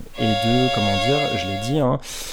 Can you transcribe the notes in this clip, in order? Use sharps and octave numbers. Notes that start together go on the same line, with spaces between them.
C#5 F5